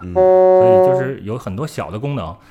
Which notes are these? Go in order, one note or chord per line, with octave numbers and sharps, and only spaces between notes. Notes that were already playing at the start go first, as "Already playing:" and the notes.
F#3